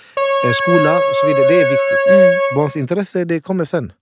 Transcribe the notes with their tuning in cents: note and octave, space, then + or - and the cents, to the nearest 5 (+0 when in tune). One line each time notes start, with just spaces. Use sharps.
C#5 -15